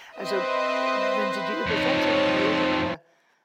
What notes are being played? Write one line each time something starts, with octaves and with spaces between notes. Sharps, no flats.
C4 B4 C5 D#5 E5
F2 F3 C4 D#4 C#5 A5